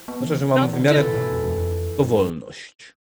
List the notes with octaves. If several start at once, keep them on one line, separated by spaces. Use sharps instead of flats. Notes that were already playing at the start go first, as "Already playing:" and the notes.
Already playing: F3 E4
B3
D3
E3
E3
E3
D3
C3 E3 A3 E4 A4
A2
B2
E2
E2
F2
G2